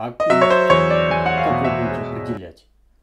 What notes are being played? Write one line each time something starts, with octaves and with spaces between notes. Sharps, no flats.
D#5
F#3 E5
C#5
C5
E2 C#5
D5
E2 G#5
F#5
F5
B2
E5
G#3